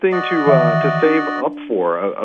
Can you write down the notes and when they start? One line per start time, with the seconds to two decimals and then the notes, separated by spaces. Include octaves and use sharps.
0.12 F#4 D5 D#5
0.47 D#3 E3 E5
1.05 D4